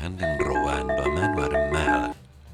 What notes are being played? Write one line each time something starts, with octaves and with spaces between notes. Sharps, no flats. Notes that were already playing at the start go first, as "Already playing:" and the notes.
E5
F#4
D4
A4
E5
F#4
D4
A4
E5
F#4
D4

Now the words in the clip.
anden robando a mano armada.